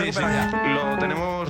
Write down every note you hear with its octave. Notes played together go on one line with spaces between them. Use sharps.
G#3 A5
A3 A5
G#3 G#5
F#3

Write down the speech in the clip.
sí, sí. ya? Lo tenemos